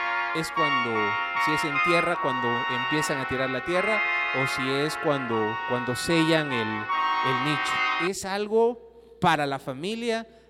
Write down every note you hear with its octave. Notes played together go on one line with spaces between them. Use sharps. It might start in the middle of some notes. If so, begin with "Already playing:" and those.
Already playing: A#3 C#4 F4 A#5 C#6
C4 F4 A#5 C#6
A#5 C#6
A#5 C#6
C6 D#6
A3 C4 F#4 A#5 C#6
A3 C#4 F4 C6 D#6
C4 F#4 A#5 C#6
A#5 C#6
A5 C6
C4 D#4 F#4 A#5 C#6
C6 D#6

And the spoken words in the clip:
es cuando, si es en tierra, cuando empiezan a tirar la tierra, o si es cuando, cuando sellan el, nicho. Es algo para la familia